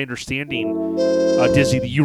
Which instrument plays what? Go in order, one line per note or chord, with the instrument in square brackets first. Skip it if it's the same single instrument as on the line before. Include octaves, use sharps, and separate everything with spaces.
[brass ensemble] F#2 A3 E4
[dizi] C5
[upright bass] F#1 G2